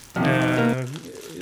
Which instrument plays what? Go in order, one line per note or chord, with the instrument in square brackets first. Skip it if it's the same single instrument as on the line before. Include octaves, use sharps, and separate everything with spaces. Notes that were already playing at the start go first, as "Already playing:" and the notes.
[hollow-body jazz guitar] F2 [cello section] C3 D#3
[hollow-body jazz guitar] A#3